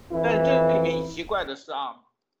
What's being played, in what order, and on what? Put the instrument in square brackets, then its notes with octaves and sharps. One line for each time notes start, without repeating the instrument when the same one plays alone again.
[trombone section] F2 E3 E4